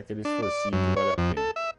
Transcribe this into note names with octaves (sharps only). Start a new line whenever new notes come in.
D4
D5
F#2
C#5
F2
A4
E5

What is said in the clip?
aquele esforcinho que vale a pena.